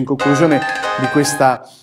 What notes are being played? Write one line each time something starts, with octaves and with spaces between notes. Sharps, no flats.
G#4 C5 D#5 F#5
G5
A5
G#5
G5
G#4 C5 D#5 F#5
G5
G#5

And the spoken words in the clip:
In conclusione di questa